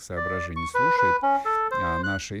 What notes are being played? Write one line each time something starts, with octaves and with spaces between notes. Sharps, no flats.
D5
C#6
B4
B4
C#4
A4
C5
F#6